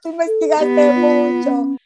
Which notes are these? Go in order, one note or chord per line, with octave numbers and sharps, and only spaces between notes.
A4
B3 G4
F4
C#4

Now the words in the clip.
Tú investigaste mucho.